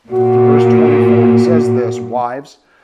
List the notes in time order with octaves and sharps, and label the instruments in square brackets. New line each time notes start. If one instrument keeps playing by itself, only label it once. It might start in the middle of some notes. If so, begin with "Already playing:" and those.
[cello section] A#2 [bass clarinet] F#4